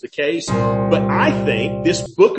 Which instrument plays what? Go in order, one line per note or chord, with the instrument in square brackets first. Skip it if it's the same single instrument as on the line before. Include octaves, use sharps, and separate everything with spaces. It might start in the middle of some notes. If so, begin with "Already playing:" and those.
[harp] C2 A#2 G3